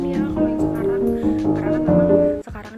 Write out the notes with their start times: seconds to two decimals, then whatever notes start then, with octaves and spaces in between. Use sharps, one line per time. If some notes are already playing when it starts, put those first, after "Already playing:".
Already playing: F3
0.15 G#2
0.36 G#2 D#4
0.58 G#1
0.80 G3
1.01 A#3
1.23 G#2
1.44 G#1
1.66 D#3 D#4
1.87 F2 D4
2.09 G#3 D4